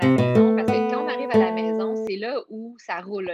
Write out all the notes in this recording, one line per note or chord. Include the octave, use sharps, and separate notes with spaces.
C3
B2
A3
B3
A3